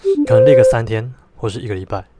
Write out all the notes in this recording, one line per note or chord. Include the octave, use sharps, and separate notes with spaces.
G4
D4
C5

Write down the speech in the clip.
可能列个三天或是一个礼拜。